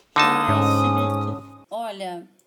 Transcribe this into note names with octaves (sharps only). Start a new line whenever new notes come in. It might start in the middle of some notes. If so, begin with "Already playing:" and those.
C#2 D3 D#4 A5 D#6
G#2 C#4